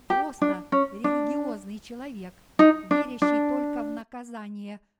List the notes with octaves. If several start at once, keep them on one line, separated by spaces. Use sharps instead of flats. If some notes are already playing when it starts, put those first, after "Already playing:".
G4
D4
C#4
D4
D#4
D4
D4